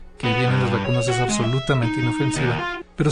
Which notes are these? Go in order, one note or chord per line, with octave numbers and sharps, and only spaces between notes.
B3
G2
C#5
F#4
G#3
E5
D#4
D#2
F4